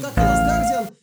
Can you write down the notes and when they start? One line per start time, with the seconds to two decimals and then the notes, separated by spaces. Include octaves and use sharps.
0.17 A1 D2 C#3 F5